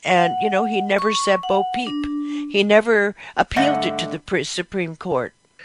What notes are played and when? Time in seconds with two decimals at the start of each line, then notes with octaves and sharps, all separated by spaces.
0.17 F#5
0.99 C#6
1.43 F#5
1.87 D4
3.56 G2 D3 A3 D#5 F#5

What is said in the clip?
And, you know, he never said Bo Peep. He never appealed it to the Supreme Court.